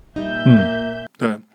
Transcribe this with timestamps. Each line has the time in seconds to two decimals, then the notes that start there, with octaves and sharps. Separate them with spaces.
0.16 A#2 G3 D#4 E5 G6
0.58 A#3